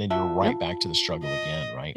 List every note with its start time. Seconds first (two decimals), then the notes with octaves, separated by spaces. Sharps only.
0.10 F4 F#4 E5 A5
1.23 D#5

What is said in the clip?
then you're right yep. back to the struggle again right?